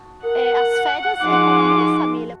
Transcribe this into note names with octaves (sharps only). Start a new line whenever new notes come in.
A#4 F#5
F3 G#3 D#4 F4 D6